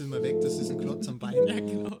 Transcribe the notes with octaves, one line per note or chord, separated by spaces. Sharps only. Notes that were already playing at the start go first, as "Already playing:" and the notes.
G#2 F3 A3 A4
G#2 G#3 B4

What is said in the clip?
den mal weg, das ist ein Klotz am Bein. Ja, genau.